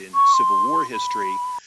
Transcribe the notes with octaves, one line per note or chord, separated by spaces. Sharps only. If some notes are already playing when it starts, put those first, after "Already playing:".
C#6
C6
B5